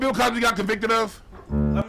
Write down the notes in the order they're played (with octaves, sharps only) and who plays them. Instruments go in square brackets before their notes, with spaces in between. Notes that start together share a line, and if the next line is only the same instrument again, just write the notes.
[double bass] D2